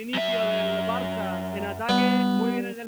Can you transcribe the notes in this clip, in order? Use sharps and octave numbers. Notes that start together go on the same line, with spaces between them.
F#2 E5
G3 B3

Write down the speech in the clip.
inicio del Barça en ataque, muy bien el del